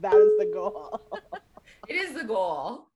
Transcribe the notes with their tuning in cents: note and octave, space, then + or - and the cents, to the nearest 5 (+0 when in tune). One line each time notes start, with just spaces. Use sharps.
G#4 +45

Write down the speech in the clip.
that is the goal. it is the goal.